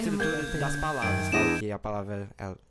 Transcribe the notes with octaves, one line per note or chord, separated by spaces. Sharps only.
A#3 G6 G#6
F#2 D#3 D7
E2 D4 E4 D#5 E7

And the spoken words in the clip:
estrutura É das termo. palavras. Fala que a palavra é,